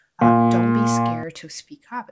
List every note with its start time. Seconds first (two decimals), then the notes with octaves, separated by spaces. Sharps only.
0.21 A#2